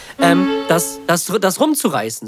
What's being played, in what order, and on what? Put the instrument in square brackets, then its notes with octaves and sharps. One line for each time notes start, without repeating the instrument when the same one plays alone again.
[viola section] C#4 [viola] A4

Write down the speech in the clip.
ähm, das, das, das rumzureißen.